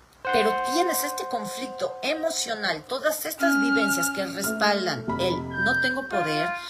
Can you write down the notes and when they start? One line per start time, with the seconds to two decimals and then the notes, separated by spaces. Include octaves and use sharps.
0.25 C5 F#5 C6
3.39 C#4 F6
4.44 A3 F6
5.07 F1 B5
5.52 G6
6.12 F4 F5